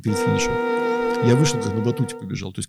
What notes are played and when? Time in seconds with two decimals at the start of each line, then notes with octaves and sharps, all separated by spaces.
0.10 B3 A#4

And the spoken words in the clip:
перед финишем. Я вышел, как на батуте побежал. То есть